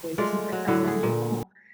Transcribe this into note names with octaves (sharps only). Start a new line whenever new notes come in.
G#3 A3 F4 D5
F#3
A2 D3 F#3
A3 G#4
A#2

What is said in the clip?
Puede ser simple, tan sencillo como